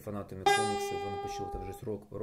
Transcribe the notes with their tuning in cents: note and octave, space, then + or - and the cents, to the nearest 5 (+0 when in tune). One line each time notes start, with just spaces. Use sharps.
G4 +40